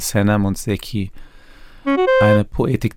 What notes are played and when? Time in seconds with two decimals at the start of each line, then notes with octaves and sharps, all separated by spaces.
1.86 C#4
1.97 F#4
2.07 C5